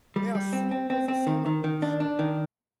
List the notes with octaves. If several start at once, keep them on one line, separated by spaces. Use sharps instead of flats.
G3
G3
C4
C4
C4
C4
D#3
D#3
D#3
D4
D4
D#3